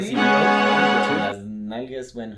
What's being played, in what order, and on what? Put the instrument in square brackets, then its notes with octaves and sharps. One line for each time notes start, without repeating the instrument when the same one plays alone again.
[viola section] G#3 B3 C#4 F#5